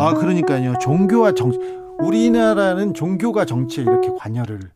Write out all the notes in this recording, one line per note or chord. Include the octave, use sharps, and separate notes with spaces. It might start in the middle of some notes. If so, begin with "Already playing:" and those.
D#4
F#4
F#4
E4
F#4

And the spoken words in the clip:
아, 그러니까요. 종교와 정 우리나라는 종교가 정치에 이렇게 관여를